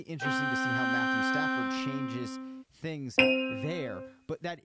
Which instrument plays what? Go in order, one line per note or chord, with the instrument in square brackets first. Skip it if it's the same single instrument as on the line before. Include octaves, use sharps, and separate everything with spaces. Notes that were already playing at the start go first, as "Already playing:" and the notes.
[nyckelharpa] C4 [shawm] G5
[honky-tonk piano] C4 D#7 F7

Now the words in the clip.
interesting to see how Matthew Stafford changes things there. But that